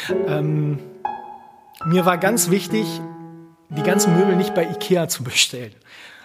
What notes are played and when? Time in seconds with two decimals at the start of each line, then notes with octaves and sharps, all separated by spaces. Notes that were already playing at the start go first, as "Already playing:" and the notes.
0.09 F#3 G3 A3 C#5
1.05 G#5
1.81 E6
1.97 G#5
2.24 F3
2.69 E3
3.74 G#3 G#4 A4 F#5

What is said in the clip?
Ähm, mir war ganz wichtig, die ganzen Möbel nicht bei Ikea zu bestellen.